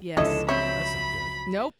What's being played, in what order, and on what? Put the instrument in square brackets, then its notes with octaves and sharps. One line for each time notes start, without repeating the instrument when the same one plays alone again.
[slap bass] C#2 F3 [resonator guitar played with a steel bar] D3 C#4 A4 [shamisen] E4 C#5 D#5
[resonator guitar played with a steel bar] F#3 C4 E5 [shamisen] C#5 [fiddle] B5